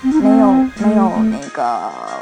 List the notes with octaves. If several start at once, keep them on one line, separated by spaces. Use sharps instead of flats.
C4
D#4
C4
A3
A3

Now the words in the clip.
没有没有那个